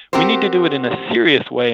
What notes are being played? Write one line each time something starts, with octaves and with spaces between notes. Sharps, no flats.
C4 F#4 G4 A#4 C5